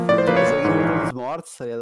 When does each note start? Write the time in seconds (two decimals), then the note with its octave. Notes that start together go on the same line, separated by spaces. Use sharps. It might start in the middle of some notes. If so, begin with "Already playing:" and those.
Already playing: F3 A#3
0.09 A2 D5
0.18 C5
0.27 F3 A#3 B4
0.37 C#5
0.46 A#1
0.65 G#2 E3
0.83 A#1